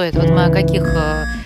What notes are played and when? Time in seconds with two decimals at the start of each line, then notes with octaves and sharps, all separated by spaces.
0.13 C#2 G#2 E3
0.84 A#1 A#3 G#6